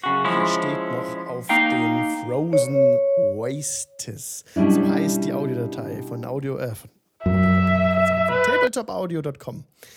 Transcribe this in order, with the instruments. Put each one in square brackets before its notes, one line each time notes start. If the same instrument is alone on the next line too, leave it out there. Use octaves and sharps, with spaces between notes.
[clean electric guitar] F#2 C#3 F#4
F3 G#3 C#4 E4
A#3 D#4 F5 G5
[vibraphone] C#5
[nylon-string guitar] B2 G3 C#4 D4 E4
[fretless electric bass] F#2 [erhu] E5
[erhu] B4